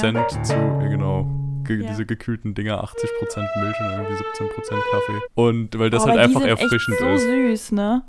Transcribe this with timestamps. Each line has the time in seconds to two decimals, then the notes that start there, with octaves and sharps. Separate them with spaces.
0.15 A#4 C#5 D5 G#5 A#5
0.31 D2 A2
0.49 C#3 A4 D5 D#5 A5
2.95 A#4
3.36 E5
4.01 A4
4.70 B4
6.63 F6
6.91 B4